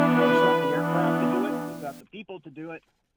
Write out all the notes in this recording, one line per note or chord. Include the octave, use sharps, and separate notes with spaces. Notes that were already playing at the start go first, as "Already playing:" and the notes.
Already playing: E3 B3 D4
B4
E3 B3 D4